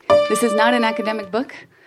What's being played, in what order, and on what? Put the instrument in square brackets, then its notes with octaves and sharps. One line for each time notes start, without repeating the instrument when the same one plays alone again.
[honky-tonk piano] D5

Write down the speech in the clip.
this is not an academic book,